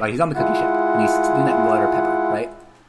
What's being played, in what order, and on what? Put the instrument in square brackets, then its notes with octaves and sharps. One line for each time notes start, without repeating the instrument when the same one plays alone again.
[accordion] G#3 E4 F4 F#5